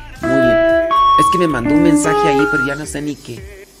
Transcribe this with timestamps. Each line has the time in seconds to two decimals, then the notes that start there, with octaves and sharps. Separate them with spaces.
0.23 E4
0.91 C#6
1.65 D4
2.04 G#4
2.39 F6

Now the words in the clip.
Muy bien. Es que me mandó un mensaje ahí, pero ya no sé ni qué.